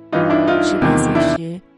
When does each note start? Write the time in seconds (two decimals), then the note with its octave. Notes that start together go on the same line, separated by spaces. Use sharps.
0.12 G2 E3 D#4 F4
0.30 D4 E4
0.47 D#4 F4
0.82 E2 C3 D#3
1.15 D4 E4